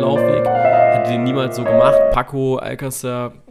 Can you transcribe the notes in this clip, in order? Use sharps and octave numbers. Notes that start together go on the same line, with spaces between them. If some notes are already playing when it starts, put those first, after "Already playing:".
Already playing: A#2 C#5
C5 D5
F#5
F5
E5
D#5 F5
C#5 D#5
C#5 D#5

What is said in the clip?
Laufweg. Hätte den niemals so gemacht. Paco, Alcacer,